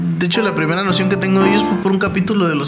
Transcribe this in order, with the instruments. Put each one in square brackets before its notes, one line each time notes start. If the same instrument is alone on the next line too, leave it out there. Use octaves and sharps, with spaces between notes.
[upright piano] G3 G4 B4
[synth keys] C3 [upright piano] D4
[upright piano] D2 D#3 [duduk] D4 [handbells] F4